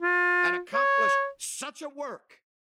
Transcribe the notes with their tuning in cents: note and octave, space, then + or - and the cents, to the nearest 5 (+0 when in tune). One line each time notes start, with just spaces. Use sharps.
F4 +25
C#5 -5